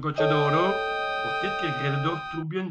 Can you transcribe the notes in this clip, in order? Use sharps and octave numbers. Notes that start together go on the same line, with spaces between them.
A4 C#5 D#5 G5 D#6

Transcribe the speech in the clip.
Gocciadoro, wordt dit keer gereden door Torbjörn